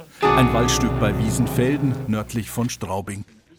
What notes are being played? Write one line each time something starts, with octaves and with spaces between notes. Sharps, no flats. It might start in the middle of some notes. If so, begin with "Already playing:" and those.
B1 C3 D#3 B3 D4 F#4 G#4 D5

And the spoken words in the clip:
Ein Waldstück bei Wiesenfelden, nördlich von Straubing.